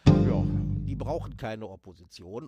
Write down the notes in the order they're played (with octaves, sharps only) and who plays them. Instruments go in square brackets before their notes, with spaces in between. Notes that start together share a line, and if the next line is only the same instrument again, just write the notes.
[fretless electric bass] G#1 G2 D3 F3